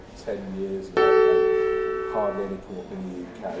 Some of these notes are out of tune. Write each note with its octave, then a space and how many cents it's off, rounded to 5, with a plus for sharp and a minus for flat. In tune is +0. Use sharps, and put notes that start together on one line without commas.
F#4 +45 A4 +0